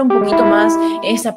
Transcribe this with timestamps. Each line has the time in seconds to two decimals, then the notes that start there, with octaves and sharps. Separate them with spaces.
0.10 G4
0.21 G#3
0.32 E4